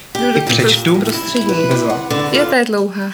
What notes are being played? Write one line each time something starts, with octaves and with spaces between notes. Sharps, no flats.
G4
A#2
A2
E4
B4
C3
F#5
D3
F4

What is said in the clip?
i přečtu. prost- prostřední. Bezva. Je to je dlouhá.